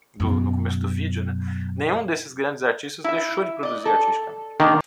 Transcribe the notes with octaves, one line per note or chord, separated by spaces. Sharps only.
F#2 B2
E4 E5
D5 D#5
A4
D#3 A#3 D4 A#4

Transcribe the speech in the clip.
do, no começo do vídeo, né, nenhum desses grandes artistas deixou de produzir artisticamente.